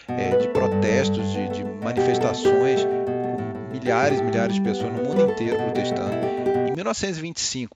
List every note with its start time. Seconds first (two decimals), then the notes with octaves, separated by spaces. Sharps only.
0.08 B2
0.24 A3
0.31 B4
0.39 A3
0.55 G2 A4
0.71 G2
0.87 G2
1.02 G2
1.18 G2
1.35 B3
1.50 A3
1.65 A3
1.82 B2
1.97 B2 G4
2.13 A3
2.21 A4
2.28 A3
2.44 B2 G4
2.60 B2
2.76 A3
2.91 B2
3.07 B2
3.24 A3
3.38 A2
3.55 A2
3.71 A3
3.86 A3 G4
4.02 A2
4.10 G4
4.17 A2
4.33 G3
4.49 G3
4.65 B3
4.80 A2
4.97 B3
5.12 G3 B4
5.27 A3 A4
5.44 B2
5.52 A4
5.59 B2
5.75 B2 G4
5.91 A3
6.06 B2
6.12 E4
6.21 A3 G4
6.37 B2
6.46 G4
6.54 B2